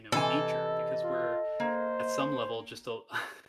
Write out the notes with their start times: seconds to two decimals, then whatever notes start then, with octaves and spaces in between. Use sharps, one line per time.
0.12 C3 E3 A4 D#5 G#5
1.04 F4
1.60 A#3 C5